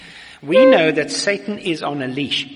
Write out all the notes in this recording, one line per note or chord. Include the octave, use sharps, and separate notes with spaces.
C5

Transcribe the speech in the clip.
we know that Satan is on a leash.